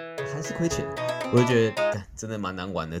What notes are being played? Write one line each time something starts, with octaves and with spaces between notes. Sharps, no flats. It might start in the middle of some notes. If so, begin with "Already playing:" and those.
Already playing: E3
C#3
E3
C#3
B2 D#4
E4
D#4
C4
D4 E4
C4
G#3 D#4 F4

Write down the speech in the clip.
还是亏钱，我就觉得干真的蛮难玩的。